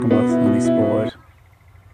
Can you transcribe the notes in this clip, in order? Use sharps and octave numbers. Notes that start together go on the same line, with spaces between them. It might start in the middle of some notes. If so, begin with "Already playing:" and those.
Already playing: B2
B3
E4
B2
E4
B2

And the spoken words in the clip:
gemacht, noch nichts bereut.